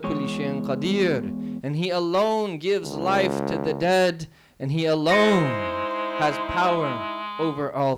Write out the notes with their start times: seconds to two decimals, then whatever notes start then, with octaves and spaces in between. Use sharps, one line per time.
0.04 E2 G#3 C#5
2.83 C#2
5.10 G#3 D#4 E4 C5 A#6 C#7 D#7